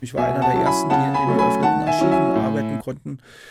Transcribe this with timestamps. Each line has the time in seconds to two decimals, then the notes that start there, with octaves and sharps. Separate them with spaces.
0.17 B2 E5 G#5
0.42 F#5 A5
0.53 F#3 C#4 E4 A5
0.66 G#5 B5
0.90 C#3 F#5 A5
1.14 G#5 B5
1.26 F#3 A3 C#4
1.39 G#5 B5
1.63 D#3 F#5 A5
1.87 E5 G#5
1.99 F#3 C#4 E4
2.11 E5 G#5
2.35 A2